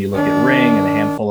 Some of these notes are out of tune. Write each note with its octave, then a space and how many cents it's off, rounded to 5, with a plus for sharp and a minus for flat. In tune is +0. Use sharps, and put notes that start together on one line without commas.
D#3 +0 D4 -30